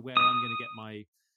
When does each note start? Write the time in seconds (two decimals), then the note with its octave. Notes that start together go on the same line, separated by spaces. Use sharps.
0.17 D#6